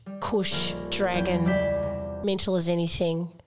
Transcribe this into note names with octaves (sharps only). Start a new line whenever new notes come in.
G3
D#1 A#1 D#3 F6 A#6
E2 F#3 G5
C#2 G3 D5 E5 G5 B6
C3